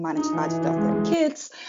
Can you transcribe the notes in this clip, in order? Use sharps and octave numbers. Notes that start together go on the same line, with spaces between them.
D#4
E3
E3
E3
G#3
G#3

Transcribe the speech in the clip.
manage the budget of their kids